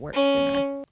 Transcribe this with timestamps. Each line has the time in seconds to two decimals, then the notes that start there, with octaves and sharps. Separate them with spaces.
0.14 C#4